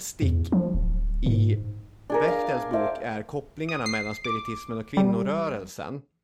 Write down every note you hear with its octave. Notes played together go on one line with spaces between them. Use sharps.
E2
F3
D1
G#2
D4 G#4 A#4
F5
C5 E5 F5 D6
D#6
C7
D6
G3